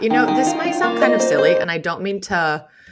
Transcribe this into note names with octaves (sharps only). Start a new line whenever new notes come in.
D#3
D#3
F4
F4
A#3
D#5
C5
C5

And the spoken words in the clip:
You know, this might sound kind of silly, and I don't mean to